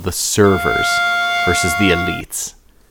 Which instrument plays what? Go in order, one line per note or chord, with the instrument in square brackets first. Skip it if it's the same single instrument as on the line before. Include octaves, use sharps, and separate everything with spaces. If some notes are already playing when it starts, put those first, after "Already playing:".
[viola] F5 C#6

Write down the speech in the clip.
The servers versus the elites.